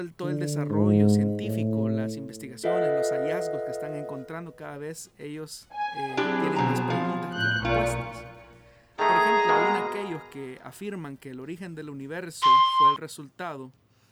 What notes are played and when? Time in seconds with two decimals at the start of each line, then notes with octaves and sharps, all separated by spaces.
0.23 D3
0.70 G#2
1.44 A2
2.64 F4 A4 B4 D#5 E5 F#5
5.74 G#5
6.17 F#3 C4 D4 E4 G4 G#4
6.56 B2 A#5
6.90 F3
7.33 A2 F#6 G6
7.65 B1 A#2 F4 C#6
8.99 D#3 A3 G#4 A#5
9.49 B2 G#3 A#3
12.42 C6